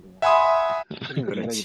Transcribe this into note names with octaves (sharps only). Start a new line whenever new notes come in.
E5 F#5 G#5 B5 C6 D#6